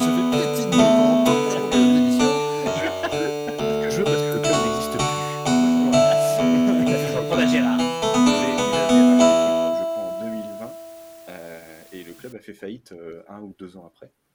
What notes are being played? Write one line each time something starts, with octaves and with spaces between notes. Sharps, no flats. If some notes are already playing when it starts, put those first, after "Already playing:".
Already playing: E2 B3
D3
B3
E2 A3
D3 B3
F#2 B3
D3 D4
F#2
D3
D2
D3
E4
D2 F#4
D3 F#4
E2 F#4
D3 E4
E2
D3
E2
E3
A3
B3
E2 D4
B3
E3
B3
E2 E4